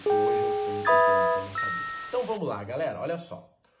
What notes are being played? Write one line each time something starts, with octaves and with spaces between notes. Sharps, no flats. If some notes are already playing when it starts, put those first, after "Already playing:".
G#4 G5
B4 E5 B5 D#6 G#6 A6
E6 A#6